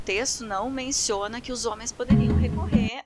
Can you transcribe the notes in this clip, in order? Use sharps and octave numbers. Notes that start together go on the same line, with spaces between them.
C#3 A#3
E2
G#3
G3 B3